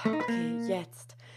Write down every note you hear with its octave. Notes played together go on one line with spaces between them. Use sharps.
A3
D#4
B4
A#3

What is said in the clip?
okay, jetzt.